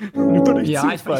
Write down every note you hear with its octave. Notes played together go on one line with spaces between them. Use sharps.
G2 E3 A3 C#4